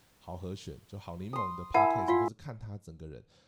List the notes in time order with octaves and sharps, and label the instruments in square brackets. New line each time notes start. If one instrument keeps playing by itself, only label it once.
[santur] C6 D#6
[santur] E4 G#5 [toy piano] A#4 F#5 A5
[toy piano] F4 F5 [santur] C6